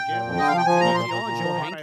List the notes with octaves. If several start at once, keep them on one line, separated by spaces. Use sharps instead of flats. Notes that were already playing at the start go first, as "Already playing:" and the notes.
Already playing: G5
A#2
F2
D3 D#5
F3 F5
G5
F3 G#5
A#2 A#5
A#2 C6
A#2 A#5
A#2
F3
D#3